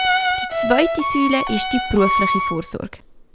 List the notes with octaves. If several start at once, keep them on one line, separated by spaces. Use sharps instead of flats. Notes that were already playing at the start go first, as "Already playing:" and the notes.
Already playing: F#5
E5
C#6
F#5
C#6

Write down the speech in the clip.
Die zweite Säule ist die berufliche Vorsorge.